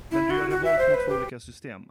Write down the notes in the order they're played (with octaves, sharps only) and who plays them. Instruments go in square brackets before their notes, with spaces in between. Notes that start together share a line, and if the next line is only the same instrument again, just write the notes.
[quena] E4
F#4
F#4
E5
C5
B4
G4